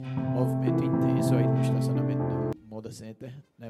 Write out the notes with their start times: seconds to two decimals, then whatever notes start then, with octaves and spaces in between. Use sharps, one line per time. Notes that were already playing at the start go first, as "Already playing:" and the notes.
Already playing: C3
0.17 C3
0.42 A3
0.67 E3
0.93 C3
1.18 C3
1.44 A3
1.69 A3
1.95 D4
2.20 F2